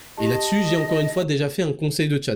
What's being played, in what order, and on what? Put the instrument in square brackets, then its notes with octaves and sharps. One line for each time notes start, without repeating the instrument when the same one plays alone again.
[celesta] G4 A5 [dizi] D#5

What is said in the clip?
Et là-dessus, j'ai encore une fois déjà fait un conseil de chat.